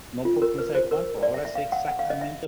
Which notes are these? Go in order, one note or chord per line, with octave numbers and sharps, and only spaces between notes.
F4
A#4
B4
C5
A#4
D5
E5
E5
F5
F#5
F#5
F5
D#5
E5